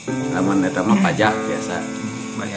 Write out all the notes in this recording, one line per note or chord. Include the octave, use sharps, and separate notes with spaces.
C3
D3
D3
C3
A2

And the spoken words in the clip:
Lamun eta mah pajak tiasa. Bayar